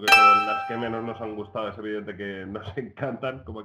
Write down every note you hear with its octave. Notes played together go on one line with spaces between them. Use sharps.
G5 E6